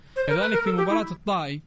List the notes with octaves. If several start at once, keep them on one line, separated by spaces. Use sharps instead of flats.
C5
A#4
B4
A#4
A4
G4
E4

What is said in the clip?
كذلك في مباراة الطائي